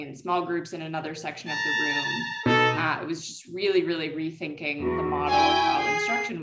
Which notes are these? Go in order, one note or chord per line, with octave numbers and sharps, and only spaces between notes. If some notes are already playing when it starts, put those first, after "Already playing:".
A5 A#5
B2 D#4 A4
E2 F#4
E4 G5 G#5
G#4 G#5 C7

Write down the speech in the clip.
in small groups in another section of the room. Uh, it was just really, really rethinking the model of how instruction